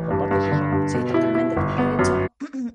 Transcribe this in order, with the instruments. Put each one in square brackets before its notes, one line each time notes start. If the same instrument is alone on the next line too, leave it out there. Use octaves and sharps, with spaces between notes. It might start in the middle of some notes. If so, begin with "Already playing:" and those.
Already playing: [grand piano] A1 E3
G2
G2
D3
G2
B2
E4
E4
G1
B3
F#2